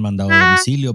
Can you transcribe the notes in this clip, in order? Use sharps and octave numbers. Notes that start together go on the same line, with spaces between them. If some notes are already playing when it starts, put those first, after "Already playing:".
E4
F#4